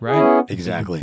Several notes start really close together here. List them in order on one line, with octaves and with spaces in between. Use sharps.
G#4 E4 C#4 B3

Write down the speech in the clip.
right Exactly.